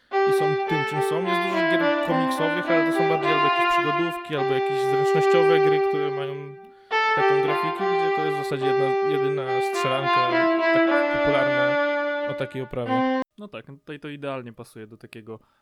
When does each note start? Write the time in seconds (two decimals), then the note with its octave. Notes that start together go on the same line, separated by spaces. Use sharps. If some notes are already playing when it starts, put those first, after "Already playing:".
0.12 G4
0.40 G4
0.69 A4
0.97 G4
1.25 F4
1.53 E4
1.82 D4
2.10 C4
2.38 D4
2.67 E4
2.95 G4
3.24 F4
4.36 G4
6.92 A4
7.20 G4
7.48 F4
7.77 G4
8.62 G4
9.47 G4
9.76 F4
10.04 F4
10.32 E4
10.60 E4
10.89 D4
12.87 C4